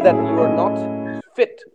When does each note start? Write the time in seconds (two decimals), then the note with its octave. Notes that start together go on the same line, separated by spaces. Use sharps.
0.01 A2 F#3 C#4 E4
0.10 G#4
0.19 A4
0.29 C#5
0.38 A2 F#3 C#4 D#5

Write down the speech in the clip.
that you are not fit